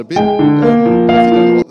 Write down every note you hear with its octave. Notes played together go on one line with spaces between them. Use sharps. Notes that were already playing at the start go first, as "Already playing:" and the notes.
G#3 G5
D3
A#3
F3
A#3 F5
F3